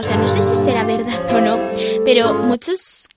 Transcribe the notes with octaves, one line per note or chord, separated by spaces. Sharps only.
G2 A#2 D3
F4 G4
F3 C#4
C4 E4 G4
G3 A3
G#3 C#4 F4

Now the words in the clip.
O sea, no sé si será verdad o no, pero muchos...